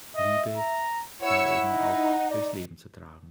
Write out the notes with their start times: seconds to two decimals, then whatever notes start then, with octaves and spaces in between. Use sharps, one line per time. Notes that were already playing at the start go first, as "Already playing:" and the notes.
0.16 D#5 E5
0.58 A#5
1.22 E4 C#5 F#5 E6 C#7
1.72 D#4
2.30 D5